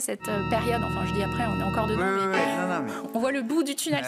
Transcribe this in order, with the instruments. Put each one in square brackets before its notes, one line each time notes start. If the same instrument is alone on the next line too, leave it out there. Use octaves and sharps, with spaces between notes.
[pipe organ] D2 A#2 D#3 F#3 A#5 E6
[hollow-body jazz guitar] A3 C#4 G4 A4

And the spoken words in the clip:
cette période, enfin je dis après, on est encore dedans, oui, mais oui, non, non, mais... on voit le bout du tunnel.